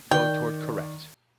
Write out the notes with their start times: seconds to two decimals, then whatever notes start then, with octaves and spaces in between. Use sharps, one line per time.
0.11 D#3 D5 G5